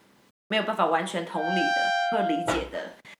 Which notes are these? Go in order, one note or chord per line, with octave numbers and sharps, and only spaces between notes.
F5 G5